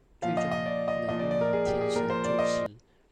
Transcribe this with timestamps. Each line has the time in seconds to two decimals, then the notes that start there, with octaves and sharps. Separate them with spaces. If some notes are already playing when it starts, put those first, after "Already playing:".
0.22 A#2 F3 F5
0.37 D#5
0.51 D#5
0.66 D5
0.88 D#5
1.09 A#2 F3 D#5
1.19 D5
1.31 D5
1.41 A#4
1.53 G#4
1.66 G4
1.81 G#4
1.95 A#2 F3 A#4
2.10 C5
2.25 D5
2.39 D#5